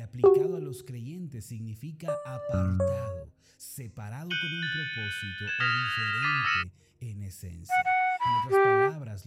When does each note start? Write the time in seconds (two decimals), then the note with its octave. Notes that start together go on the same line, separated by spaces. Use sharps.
0.24 F#4 G4
2.08 D5
2.54 F#2
2.80 C#5
4.30 F#6 G6 C#7 D#7 F#7 G7
4.63 A6
5.47 G#6 E7
5.60 D#6 F6 G#6 A#6 B6 F7
6.22 D6 A6 B6 C7 D#7
6.45 E6 F6 A#6 C#7 D#7 E7
7.70 F#5
7.85 F#5
8.20 B5
8.50 G4